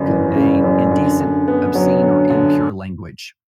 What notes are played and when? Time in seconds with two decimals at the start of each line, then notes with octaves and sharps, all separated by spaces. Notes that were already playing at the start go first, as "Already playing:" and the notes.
Already playing: G1 F#2 C#3
0.08 E3
0.36 C#3
0.64 F#2
0.91 D3
1.20 D3
1.48 B3
1.75 F#3
2.03 D3
2.30 D3